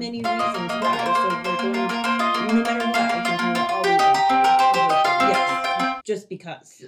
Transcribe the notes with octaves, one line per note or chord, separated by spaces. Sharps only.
F4 F5
A#3 D#5
A#3 A#4
A#3 D#5
F4 C5
A#4
A#3
C5
A#3
A#3
A#3 C5
A#3
F4 A#4
A#3 A#4
A#3 C5
F4 D#5
A#3
A#3
A#3
F4
A#3 F5
A#3
F4
A#3
F4
F4
G4 G5
G4 D#5
G4 A#5
C4
G4 A#4
G4 C5
G4 C5
G4 D#5
F4 F5
C4
F4 F5
C4
F4 G5
C4 G5